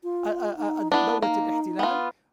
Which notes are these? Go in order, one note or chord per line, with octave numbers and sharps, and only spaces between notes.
F4
D#4
B3 D4 E4
A#3 D#4
B3 F4